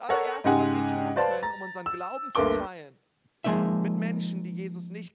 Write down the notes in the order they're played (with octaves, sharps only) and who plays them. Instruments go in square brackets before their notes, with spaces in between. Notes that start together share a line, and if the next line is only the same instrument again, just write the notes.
[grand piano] A4 A#4 C#5 F#5
G#2 C#3 G#3 G4 F#5 G#5
B4 C5 D5 F5 A5 C6
A#5 A6
E6
G1 D2 A#3 A4 D6 G7
[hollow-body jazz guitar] F3 G#3 A#3 D#4 E5